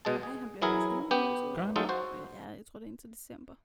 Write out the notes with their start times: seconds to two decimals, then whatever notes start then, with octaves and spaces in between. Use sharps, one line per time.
0.05 B2 G#3 G#4 A5
0.23 G#4
0.62 E3 F#3 E4 G#4 A#4
1.11 B3 G4 G5
1.76 F#3 G#3 D#4 F4 A4
1.89 F#4 C5